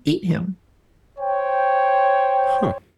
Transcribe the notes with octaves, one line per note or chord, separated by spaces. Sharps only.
C5 C#5 G5